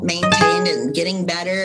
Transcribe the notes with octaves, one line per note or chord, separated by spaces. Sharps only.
D#5
A5
G#4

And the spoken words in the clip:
maintained and getting better.